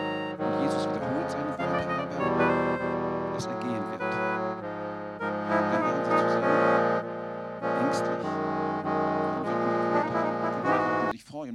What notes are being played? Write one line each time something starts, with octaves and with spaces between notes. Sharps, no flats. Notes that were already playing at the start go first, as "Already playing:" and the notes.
Already playing: G#2 D#3 F#3 A#5
G#2 D#3 F#3
F2 C#3 F3 G#3
F2 C#3 F3 G#3 F5
D5
D#5
D#5
D5
E2 B2 G3 C#5
B4
C5
E2 B2 G3
A2 F#3
A2 F#3 B4
G#2 F3 G#3
G#2 F3 G#3 A#4
E4
E4
A#2 F3 G#3 D#4
D#4
A#2 F3 G#3 C#4
A#2 F3 G#3
A#2 F3 G#3 C#4
F#2 D#3 G#3
F#2 D#3 G#3
A#2 F3 G#3
D4
A#2 F3 G#3 D#4
E4
D#4
E4
G#2 E3 G#3 F#4
G4
F#4